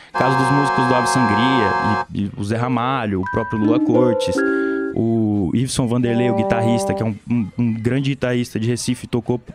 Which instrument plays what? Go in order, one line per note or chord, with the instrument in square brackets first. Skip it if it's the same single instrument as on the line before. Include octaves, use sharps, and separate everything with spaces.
[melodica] F#3 A#3 C5 G#5
[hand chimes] A#4
B5 G6
D4 D#4
B4 C5 A5
C#4 E4 G4 F6 G#6
[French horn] G3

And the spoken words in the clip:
Caso dos músicos do Ave Sangria, e, e o Zé Ramalho, o próprio Lula Cortes o Iveson Vanderlei, o guitarrista, que é um, um, um, grande guitarrista de Recife, tocou